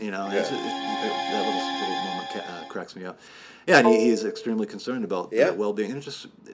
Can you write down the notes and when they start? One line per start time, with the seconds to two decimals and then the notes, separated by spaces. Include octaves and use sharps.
0.22 C#4 F4 G5 G#5 G#6 A6
3.84 A4 A#4 E5 A5 C6